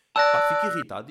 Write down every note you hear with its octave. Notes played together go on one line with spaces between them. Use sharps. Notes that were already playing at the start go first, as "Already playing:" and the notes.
D5 A5 E6 F#6 A#6